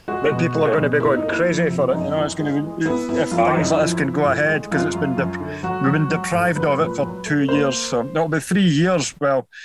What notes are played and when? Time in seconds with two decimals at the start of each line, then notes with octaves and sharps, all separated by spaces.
0.08 G#3 F#4
0.32 B2
0.55 G#3
0.78 B2
1.00 A#3 E4
1.15 D#4
1.23 A#3
1.28 E4
1.47 F3
1.70 C3
1.93 F#2 D#4
2.16 E3
2.39 G#3
2.62 E3
2.86 B3 E4
3.09 B3 E4
3.31 F#2 F4
3.55 F#2 D#4
3.62 E4
3.71 D#4
3.78 F3 E4
4.02 F3
4.24 A2
4.48 G#3
4.71 F#2 F4
4.95 F#3
5.17 F#2
5.40 D3
5.63 F#3 F#4
5.87 F#3
6.09 F#3
6.33 A2
6.55 F#3 B4
6.80 A#2
7.02 F#3
7.26 A3
7.48 A#3 C5